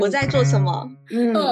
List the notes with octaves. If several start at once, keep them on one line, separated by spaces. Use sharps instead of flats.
B2
C3
C#3